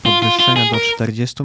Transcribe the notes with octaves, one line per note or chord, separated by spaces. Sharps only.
F4
F4
F4
G#4
A#4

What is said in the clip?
podwyższenia do 40